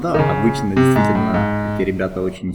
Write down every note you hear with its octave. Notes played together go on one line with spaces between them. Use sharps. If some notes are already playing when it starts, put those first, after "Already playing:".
D#3
C#3
C3
G#2
A2
G#2